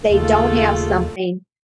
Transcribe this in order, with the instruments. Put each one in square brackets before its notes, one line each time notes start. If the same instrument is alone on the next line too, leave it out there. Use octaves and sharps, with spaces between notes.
[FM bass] D#2 [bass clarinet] C#3 [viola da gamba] A3 [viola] F4 A4